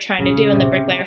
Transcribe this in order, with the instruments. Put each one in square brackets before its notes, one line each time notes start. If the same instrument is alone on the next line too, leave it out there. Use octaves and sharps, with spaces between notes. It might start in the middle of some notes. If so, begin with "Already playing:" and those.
[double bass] C#3
C3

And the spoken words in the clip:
trying to do in the Bricklayer